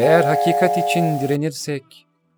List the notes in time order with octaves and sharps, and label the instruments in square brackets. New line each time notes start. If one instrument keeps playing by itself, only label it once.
[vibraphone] G#4 D5 F5 F#5 G#5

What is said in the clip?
eğer hakikat için direnirsek